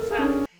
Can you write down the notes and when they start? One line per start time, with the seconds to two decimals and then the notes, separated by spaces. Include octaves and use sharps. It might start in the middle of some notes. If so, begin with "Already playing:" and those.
Already playing: A4 A#4
0.10 G#4
0.18 C#4
0.24 D4